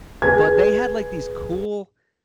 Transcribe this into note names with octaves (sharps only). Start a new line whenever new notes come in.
G#4 B4 G#6